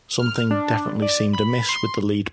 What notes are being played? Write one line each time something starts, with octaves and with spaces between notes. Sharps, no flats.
F6
D4
D5
B5
C6